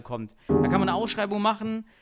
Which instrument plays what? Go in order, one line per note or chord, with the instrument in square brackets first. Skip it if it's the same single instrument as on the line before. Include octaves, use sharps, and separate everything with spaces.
[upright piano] E2 D3 G3